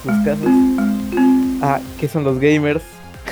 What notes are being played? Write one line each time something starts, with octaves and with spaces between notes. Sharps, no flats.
G#3
C4 F4
G#3
C4 F4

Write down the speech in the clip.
sus casas. Ah, ¿qué son los gamers?